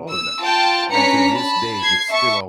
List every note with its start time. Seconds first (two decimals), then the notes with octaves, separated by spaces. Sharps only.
0.10 E6
0.44 F4 G5 A5
0.91 C#4 D4 B4 A#5 B6 C#7
1.32 A5 B5
1.81 G#6 C7
2.09 E5 A5 C#6